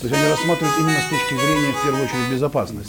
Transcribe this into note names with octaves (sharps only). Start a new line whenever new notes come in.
D#4
B4
G#4
F#4
B4
C#5
B4
G#4
D#4
B3